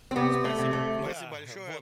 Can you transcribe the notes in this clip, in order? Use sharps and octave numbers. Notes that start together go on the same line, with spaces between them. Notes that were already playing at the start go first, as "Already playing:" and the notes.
C4
C3 B3
A3
C3
A3